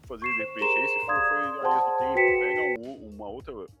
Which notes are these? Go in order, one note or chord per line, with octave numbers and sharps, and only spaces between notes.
C#6 C7 E7
C5
G4 G#4 A#4 A#5 C6 E7
D5 F5 C6 D#6 G#6
G#4 C5 F#5 G5 A5 C6
F#4 B4 G5 B6 C#7 E7